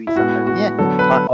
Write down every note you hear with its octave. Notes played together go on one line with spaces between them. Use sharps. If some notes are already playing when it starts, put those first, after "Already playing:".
E4
A2 G#3 B3 F#4
F#4
D3 F#3 B3 A4
B4